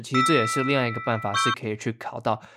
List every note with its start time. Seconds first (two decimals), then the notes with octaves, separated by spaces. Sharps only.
0.14 E6 B6 D7
1.34 C#6 E6 G6 D7 G7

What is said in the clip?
其实这也是另外一个办法，是可以去考到